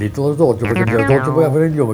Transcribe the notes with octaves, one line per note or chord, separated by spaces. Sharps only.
G#2
F#3
A#2
C#4
C3